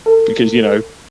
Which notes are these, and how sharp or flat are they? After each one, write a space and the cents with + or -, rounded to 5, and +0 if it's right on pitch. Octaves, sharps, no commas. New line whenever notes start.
A4 +45